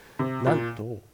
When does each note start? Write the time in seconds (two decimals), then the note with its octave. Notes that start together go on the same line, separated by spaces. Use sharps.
0.19 C3
0.47 A#2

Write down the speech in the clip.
なんと